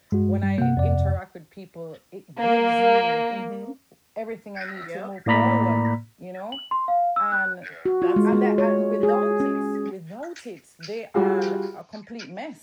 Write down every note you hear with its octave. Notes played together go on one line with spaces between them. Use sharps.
G2 G#3 F#4
G3
G2 C3 A#3 F#5
F2 D5
A#3
A2 A#3 D5 A#5 B5 B6
F#7
C6
F5
E6
F#6
F#4
F4
G#3
G#3
C#5
G#4
C#4
G3 F4 F#4 G#4